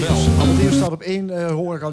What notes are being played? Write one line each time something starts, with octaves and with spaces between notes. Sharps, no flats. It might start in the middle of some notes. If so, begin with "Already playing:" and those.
Already playing: C#3
D#2
F2 A#3
C#3 C4
C#3 C#4
C#4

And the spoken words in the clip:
Rebel. Amadeus staat op één, eh, hoor ik al.